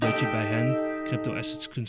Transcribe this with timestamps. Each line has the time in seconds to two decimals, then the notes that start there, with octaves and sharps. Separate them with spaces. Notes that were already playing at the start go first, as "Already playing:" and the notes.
0.02 D#4 G4 A4 G5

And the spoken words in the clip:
dat je bij hen crypto-assets kunt